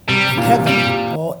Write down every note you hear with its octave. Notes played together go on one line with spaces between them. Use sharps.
C3 G3
A#2
C3
A#2
C3 G3
C3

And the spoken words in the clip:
and heaven, or